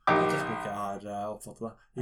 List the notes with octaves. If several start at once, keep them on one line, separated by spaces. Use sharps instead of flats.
A#1 D#4 G4 D6